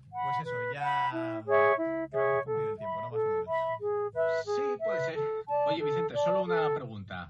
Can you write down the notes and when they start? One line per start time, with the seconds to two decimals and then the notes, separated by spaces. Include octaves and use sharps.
0.11 F#5 B5
0.45 B4
0.79 F#5 B5
1.12 E4
1.46 G#4 C#5 E5
1.78 E4
2.12 G#4 C#5 E5
2.46 A4
2.79 E5 B5
3.13 A4
3.46 E5 B5
3.80 G#4
4.13 B4 E5
4.47 G#4
4.80 E5
4.85 B4
5.14 A4
5.48 D5 A5
5.80 A4
6.14 D5 A5
6.48 A4